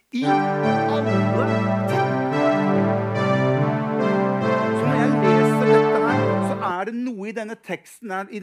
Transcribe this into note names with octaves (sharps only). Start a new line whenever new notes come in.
D3 G3 G5
A2 A3 G5
A2 G3 E5
A2 G3 E5
C3 G3 G5
D3 G3 E5
A2 G3
C3 G3 D5
D3 A3
C3 G3 C5
A2 A3 C5
D3 A3
D3 A3 A4
D3 A3 A4
A2 G3 C5